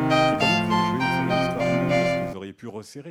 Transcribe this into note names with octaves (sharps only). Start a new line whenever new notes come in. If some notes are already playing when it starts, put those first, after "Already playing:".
Already playing: C3 D#3
D#5 G5
A2 F3 F5 A5
A5 C6
C3 F3 G5 A#5
D#5 G5
C3 F3 D5 F5
D5 F5